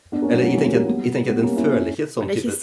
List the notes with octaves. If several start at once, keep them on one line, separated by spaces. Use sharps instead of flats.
B3 D4
A#3 C#4
F#3
F#3
A#3
E3 G3
F#3 A#3
F#3 A#3
G3 B3
G3 B3
A#3 C#4
C#4 E4